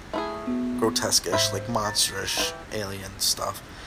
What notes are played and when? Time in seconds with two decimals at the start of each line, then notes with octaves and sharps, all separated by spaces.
0.13 A3 E4 G#4
0.47 B3 F#4
1.32 G#2 C5 E5 B5
1.83 A#5 A6
2.37 E3 F4 G5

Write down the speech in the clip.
grotesque-ish, like monsterish alien stuff